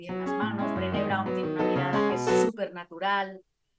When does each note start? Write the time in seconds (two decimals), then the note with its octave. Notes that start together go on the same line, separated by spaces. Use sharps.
0.09 F#3
0.26 C#4 G#4
0.42 A2
0.59 G#3 C#4 E4
0.76 F#2
0.92 D#3 G#3 D#4
1.09 G#2
1.26 F#3 B3
1.43 D#3
1.59 F#3 B3 D#4 A4
1.75 C#3
1.93 G#3 C#4 G#4
2.09 B2
2.27 F#3 B3 F#4 A4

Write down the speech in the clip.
bien las manos, Brené Brown tiene una mirada que es súper natural,